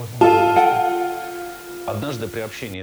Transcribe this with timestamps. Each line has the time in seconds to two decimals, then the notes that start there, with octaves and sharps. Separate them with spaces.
0.21 F4 A4 A5
0.56 A4 F#5 G5